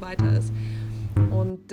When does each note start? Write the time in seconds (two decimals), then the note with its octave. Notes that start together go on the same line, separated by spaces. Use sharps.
0.19 A2
1.04 F#2
1.16 G#2
1.28 A2